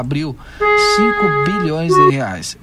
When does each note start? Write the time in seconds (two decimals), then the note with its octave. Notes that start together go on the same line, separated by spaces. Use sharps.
0.60 G#4
1.89 F#4